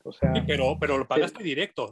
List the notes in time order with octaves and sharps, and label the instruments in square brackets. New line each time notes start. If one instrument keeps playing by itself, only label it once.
[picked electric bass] E2 C#3 E3 G3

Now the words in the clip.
O sea. Sí, pero, pero lo pagaste directo.